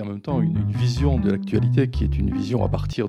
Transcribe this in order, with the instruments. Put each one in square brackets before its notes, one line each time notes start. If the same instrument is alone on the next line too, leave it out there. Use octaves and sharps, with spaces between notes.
[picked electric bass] E3
G#2
B2
D#2
G3
B2
C#2
C4
G1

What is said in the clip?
en même temps une, une vision de l'actualité qui est une vision à partir